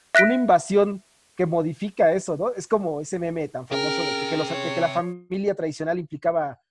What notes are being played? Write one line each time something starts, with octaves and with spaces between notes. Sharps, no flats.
E5 F#6 A#6 B6 D7
C3 C#4 G#4 A#4 G5 F6
C#5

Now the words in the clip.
una invasión que modifica eso, ¿no? Es como ese meme tan famoso de, que, los, de que la familia tradicional implicaba